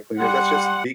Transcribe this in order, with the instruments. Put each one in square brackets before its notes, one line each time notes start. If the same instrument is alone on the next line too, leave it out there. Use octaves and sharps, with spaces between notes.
[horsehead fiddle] G3 [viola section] F#5 [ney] C6